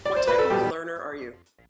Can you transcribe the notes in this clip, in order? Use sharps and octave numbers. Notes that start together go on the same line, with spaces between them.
D5
C5
B4
A4
B2 G3 G4